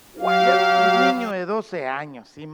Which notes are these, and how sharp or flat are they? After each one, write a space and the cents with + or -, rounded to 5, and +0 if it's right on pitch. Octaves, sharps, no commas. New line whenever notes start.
F#3 +0 G4 -30 F5 +0